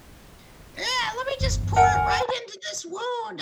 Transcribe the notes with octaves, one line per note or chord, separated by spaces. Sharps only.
G1 E2
A#4 F#5 G#5